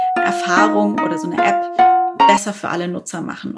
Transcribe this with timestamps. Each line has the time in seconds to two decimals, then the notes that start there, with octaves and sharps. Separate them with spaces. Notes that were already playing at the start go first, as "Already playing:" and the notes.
Already playing: F#5
0.16 F4
0.57 D#4
0.98 D#4
1.38 F4 F5
1.79 F4 F#5
2.20 C#4 A#5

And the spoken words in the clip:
Erfahrung oder so eine App besser für alle Nutzer machen.